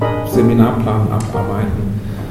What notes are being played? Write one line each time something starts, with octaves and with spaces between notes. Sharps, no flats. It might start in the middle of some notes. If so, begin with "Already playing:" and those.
D4 G#4 A#4 D#5 B5
A3 C#4 G4
A#4